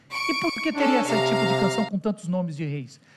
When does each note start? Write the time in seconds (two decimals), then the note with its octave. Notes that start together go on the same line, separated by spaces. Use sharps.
0.12 C#6 D7
0.75 C#4 D4 A4
1.06 C3 F5 A#5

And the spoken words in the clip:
E por que teria esse tipo de canção com tantos nomes de reis?